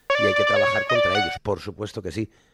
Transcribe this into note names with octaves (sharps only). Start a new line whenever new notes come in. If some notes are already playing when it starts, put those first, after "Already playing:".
C#5
D5
D5
D5
C#5
D#5
D5
F#5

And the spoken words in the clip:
Y hay que trabajar contra ellos, por supuesto que sí.